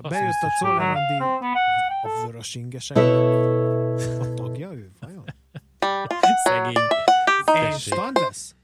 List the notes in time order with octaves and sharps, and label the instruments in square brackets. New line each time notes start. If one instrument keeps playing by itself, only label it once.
[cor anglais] G#5
G4
F#3
F5
C4
B3
F#5
G5
A4
[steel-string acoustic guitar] B2 E4 A4 C#5 E5
[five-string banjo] G3
F4
F#5
F#3
D5
E5
F#5
G4
D#4
C5
C5